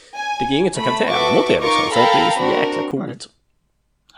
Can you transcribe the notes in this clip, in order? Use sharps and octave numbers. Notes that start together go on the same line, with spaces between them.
G#5
A3 B5
F#4 A4 B4 E5 C#6 D6
D#4 F4 A#4 C#6 D6
A4 A#4 F5 G5 A#5 B5
C4 D4 F#4 A#4